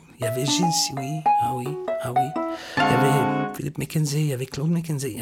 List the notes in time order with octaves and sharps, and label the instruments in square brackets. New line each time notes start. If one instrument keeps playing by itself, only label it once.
[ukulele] E5
D4
G#5
F5
G#5
F#4
E5
F#5
E4
[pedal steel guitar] D3 C4 [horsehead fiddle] G#3 F#4 [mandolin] F5 A5